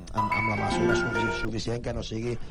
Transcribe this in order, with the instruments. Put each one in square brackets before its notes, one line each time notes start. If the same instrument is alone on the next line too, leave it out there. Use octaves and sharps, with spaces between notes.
[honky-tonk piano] B5
C#7
G4
F3
F6
A#4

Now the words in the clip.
amb, amb la mesura sufici, suficient que no sigui